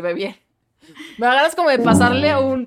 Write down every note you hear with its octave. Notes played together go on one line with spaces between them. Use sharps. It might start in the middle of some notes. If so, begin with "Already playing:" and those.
A#3
E3
F#2
G2